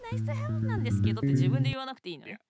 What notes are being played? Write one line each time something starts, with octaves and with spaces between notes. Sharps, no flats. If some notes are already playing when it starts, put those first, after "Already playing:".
A2
A2
A2
A2
G2
A2
C#3
B2